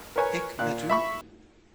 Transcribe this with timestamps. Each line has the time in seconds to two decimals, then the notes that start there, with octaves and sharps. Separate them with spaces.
0.16 A#4 B4 C#5 G#5
0.59 A#2 F5 F#6
0.90 E5 B5 C#6